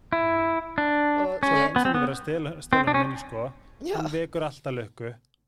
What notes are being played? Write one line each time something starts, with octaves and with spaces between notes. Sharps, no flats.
E4
D4
C#4
B3
C4
B3
C4
D4
C#4